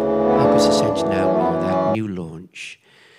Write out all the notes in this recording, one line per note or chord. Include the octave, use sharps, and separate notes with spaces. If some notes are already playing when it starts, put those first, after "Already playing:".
Already playing: D2 C#3 E3
B3
E4
D4
F#2 E3
C#4
A3
B3
C#4